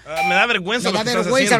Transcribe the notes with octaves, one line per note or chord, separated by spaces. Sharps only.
G5